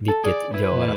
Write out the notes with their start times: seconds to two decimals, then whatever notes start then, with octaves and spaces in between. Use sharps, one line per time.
0.08 A4
0.24 G#4 D5
0.54 E4 B4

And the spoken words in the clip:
vilket gör Mm.